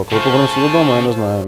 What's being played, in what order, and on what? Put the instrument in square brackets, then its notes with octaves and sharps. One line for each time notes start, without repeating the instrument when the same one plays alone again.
[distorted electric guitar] C#3 [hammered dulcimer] A3 F4 C5 [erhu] A5 [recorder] C#6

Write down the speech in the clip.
А коли повернуся додому, я не знаю.